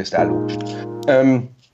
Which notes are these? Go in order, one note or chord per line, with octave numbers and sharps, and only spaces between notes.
A#2 G#3 D#4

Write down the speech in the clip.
ist da logisch. Ähm,